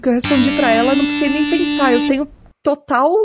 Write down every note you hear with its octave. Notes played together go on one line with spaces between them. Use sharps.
D4 G5